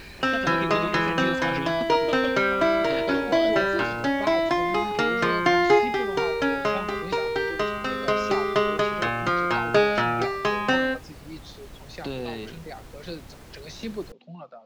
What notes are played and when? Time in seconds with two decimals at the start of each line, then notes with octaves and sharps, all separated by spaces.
0.23 C4
0.47 E3
0.71 G#3
0.94 E3
1.18 C4
1.42 E3
1.66 E4
1.90 A#4
2.13 C4
2.36 G3
2.61 E4
2.84 A#4
3.09 C#4
3.32 E4
3.56 G3
3.79 A#2
4.04 C#4
4.27 E4
4.51 F4
4.74 G#4
4.99 A#3
5.22 F3
5.46 F4
5.70 G#4
5.94 G4
6.17 A#4
6.42 C#4
6.65 G#3
6.88 G4
7.12 A#4
7.36 G4
7.59 G#3
7.84 C4
8.08 G#3
8.31 G4
8.56 G#3
8.79 G#3
9.02 A#2
9.26 F3
9.50 A#2
9.74 G#3
9.98 A#2
10.21 G4
10.45 G#3
10.68 C4